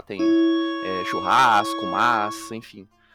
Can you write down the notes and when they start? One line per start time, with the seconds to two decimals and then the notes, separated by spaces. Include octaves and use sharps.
0.19 E4 C#5 C#6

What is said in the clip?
Tem é, churrasco, massa, enfim.